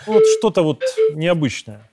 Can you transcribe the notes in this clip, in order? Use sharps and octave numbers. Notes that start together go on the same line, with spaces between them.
A4
C5
A4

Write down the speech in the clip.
Ну, вот что-то вот необычное.